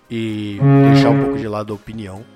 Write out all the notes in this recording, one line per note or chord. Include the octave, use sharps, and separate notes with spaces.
C#3